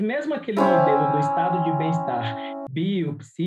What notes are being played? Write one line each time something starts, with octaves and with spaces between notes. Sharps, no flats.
C4 C#4 E4